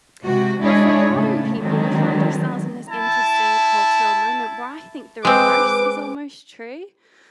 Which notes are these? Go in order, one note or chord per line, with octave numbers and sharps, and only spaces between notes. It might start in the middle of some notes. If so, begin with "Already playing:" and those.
C3 G#3 F#4
G#3 D4 E4 G#4 C#5 D#5
A2 C#3 A3
D3 D#3 F#3 G#3 C4
E4 A5
G#3 C4 B4 D6